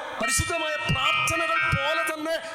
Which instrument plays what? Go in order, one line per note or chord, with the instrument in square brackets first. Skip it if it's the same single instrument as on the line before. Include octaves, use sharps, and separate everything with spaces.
[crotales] E6 A#6 D7 F7
E7
F7
D#6 E6 C7 D7 D#7 F7
E6 A#6
F6 G6 C#7 D7 E7